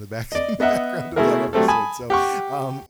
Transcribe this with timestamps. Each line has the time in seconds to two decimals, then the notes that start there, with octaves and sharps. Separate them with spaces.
0.32 D5 D#5
0.60 B3 D#5 E5 F#5
1.16 B2 G#3 A3 E4 G#4 A#4
1.53 F#3 G3 A3 C4 A4
1.68 G#5 A5 B5 D#6
2.10 G4 F#5 C#6